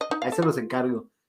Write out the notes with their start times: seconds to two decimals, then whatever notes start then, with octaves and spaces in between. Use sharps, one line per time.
0.01 D#5
0.11 D#4
0.22 F5
0.32 A4
0.42 F4